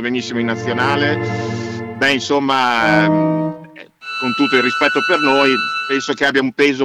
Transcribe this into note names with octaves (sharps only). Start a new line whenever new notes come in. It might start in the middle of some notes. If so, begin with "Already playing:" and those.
G2 A#2 F4 A4 F5
E3 D#4
E6 F#6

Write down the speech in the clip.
benissimo in nazionale, beh, insomma, ehm, eh, con tutto il rispetto per noi, penso che abbia un peso